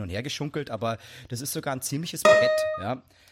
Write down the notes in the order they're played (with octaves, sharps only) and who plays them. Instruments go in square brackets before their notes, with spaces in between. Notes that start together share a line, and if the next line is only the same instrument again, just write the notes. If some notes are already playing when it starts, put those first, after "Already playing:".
[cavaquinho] D#5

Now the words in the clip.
und her geschunkelt, aber das ist sogar ein ziemliches Brett, ja.